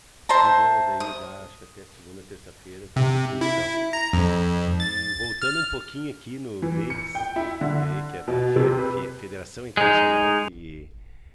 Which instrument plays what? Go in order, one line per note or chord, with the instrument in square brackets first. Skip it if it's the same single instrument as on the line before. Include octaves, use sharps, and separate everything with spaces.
[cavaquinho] C5 E5 A5 A#5
D#6
[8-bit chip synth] C3
E4
A#5
F2
A6
F6
[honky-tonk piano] E3
C#7
G5
E4
D3
B2
C3
B4
[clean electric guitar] G#3 D#4